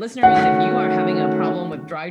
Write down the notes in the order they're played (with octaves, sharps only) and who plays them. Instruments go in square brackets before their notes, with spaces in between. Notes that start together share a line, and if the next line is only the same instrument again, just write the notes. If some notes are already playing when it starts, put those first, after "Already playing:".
[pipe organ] D#3 A3 C#4 F#4 [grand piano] F#5